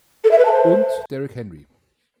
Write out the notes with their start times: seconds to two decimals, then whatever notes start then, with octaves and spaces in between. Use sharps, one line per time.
0.24 A4
0.31 E5
0.38 B4
0.45 A5
0.52 C5